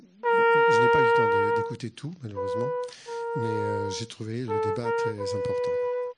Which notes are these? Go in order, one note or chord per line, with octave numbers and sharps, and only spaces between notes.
A#4
B4
A#4
A4
A#4
B4